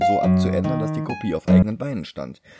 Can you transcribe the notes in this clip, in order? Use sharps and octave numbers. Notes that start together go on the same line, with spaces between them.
F5
F#2
D#3
G#5
F#2